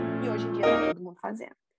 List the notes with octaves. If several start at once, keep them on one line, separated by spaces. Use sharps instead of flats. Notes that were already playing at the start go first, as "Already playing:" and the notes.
Already playing: A#2 F3 A3 C#4
A#3 D#4 A#4 D#5